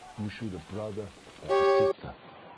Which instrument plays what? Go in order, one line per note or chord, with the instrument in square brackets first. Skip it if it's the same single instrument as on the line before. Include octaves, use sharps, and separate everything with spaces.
[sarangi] G4 [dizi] C#5